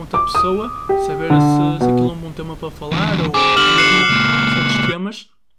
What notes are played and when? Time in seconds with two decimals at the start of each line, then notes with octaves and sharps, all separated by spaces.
0.14 D6
0.35 D#6
0.89 G4
1.30 D3
1.81 B2
2.91 E2 D3
3.34 C4 G#4 D6
3.56 D3 G3 F6 E7 F#7
3.78 F#6 C7 C#7
4.09 C#2 A#2